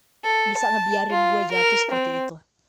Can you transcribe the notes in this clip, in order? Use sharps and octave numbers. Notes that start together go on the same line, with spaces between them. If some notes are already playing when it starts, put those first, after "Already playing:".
A4
A5
F4
A#4
C4